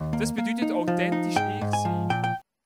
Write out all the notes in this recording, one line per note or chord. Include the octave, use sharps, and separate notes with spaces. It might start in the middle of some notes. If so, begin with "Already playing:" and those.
Already playing: D#2
A#3
A#3
D#4
F3
D#4
G#2 G5
G#2
G#5
F3
A#2 G5
G5